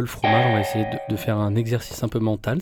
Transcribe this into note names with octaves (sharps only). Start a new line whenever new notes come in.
C#5 D#5 F#5 G5